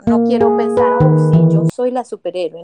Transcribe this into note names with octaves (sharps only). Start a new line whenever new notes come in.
A#3
G#4
B4
D#3
E3